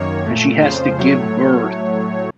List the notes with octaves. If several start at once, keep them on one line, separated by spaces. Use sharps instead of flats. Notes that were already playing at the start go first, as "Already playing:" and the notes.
Already playing: F#2 D#3 A#3 C#5
A#2 A3
F2 C#3 F3 C5
A2 F#3 A3 C#5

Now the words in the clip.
and she has to give birth